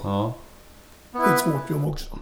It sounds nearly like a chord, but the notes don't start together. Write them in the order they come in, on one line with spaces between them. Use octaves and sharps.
B3 E4 B4